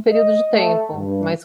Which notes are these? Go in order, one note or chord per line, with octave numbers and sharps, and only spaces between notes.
D#5
A3
G2